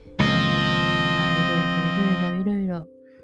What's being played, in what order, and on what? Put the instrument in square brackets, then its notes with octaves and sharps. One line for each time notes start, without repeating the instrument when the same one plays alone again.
[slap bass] C#2 A#2 [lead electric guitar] F3 [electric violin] C4 D#5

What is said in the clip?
えー、まあいろいろいろいろいろいろ、